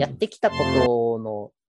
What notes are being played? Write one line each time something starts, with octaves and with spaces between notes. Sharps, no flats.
F2 C3 F3 A3 A5 C6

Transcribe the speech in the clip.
やってきたことの